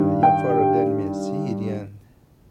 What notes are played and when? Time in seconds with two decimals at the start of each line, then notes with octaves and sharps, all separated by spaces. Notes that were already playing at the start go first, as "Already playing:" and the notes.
Already playing: G2 D#3 G3
0.23 G5